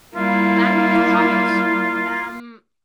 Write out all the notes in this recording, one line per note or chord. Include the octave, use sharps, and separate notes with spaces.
G3 A#3 E4 F4